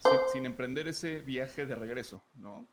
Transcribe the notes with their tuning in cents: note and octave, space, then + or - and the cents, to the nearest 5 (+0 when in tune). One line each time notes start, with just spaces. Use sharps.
C5 -5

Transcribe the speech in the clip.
Sin, sin, emprender ese viaje de regreso, ¿no?